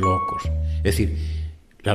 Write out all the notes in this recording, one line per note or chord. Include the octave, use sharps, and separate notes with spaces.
C#6
D#2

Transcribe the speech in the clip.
locos. Es decir, la